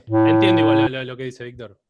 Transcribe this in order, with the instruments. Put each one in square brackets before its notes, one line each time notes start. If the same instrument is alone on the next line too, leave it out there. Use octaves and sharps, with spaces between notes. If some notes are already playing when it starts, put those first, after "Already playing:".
[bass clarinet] A2